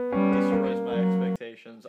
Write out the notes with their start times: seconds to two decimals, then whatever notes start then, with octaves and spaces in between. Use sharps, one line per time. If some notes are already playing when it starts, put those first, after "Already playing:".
Already playing: B3
0.12 G3 C#4
0.32 B3
0.52 A#3
0.90 F#3 A#3